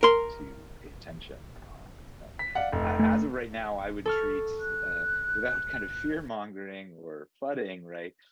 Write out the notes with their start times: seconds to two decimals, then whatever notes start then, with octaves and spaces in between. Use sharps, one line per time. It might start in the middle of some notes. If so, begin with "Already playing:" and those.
0.03 A#4 C6
2.39 B6
2.55 D5 F5 F#5
2.72 F1
2.99 A3
4.06 A4 C#6 F6
4.60 F#6